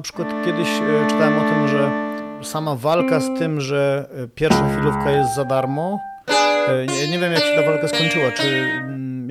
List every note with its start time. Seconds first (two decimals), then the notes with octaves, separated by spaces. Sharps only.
0.17 A3 D4
2.99 C4
4.50 C#2
5.13 G5
6.28 B3 D4 G#4
6.88 F4
7.35 D4
7.93 A#3
8.39 D#4